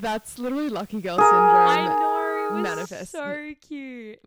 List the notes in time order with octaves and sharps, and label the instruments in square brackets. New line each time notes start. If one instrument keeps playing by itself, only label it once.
[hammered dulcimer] G#4 A#4